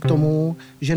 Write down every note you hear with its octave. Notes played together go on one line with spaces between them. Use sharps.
C3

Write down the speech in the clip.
k tomu, že